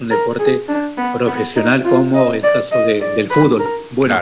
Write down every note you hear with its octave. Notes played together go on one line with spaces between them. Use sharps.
A#4
G#4
D4
B3
B3
D#4
F4
D#5
D5
D#5
D5
B4
A#4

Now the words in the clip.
un deporte profesional como el caso del fútbol, bueno,